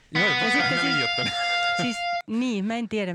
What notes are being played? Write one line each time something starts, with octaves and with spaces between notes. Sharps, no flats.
B3
F5